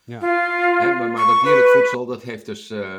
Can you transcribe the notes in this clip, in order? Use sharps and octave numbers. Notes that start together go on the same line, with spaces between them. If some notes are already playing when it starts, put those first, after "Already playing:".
F4
C#6
B4